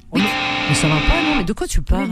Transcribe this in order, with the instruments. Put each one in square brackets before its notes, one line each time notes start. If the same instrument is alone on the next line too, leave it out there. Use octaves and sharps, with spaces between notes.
[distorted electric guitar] D3 C4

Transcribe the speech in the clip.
On Mais, ça va pas, non Mais de quoi tu parles?